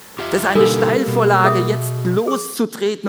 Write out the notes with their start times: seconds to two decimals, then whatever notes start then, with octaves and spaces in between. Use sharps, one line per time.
0.19 F4 G4 E5
0.56 B2 D3 G3 A#3 D#4 A4 G#5 E6
1.08 B2
1.44 G#4 E5 D#6
2.27 G#4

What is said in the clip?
Das ist eine Steilvorlage, jetzt loszutreten